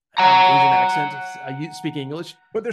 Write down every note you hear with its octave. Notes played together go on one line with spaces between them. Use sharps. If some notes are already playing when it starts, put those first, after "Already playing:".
F#5 A#5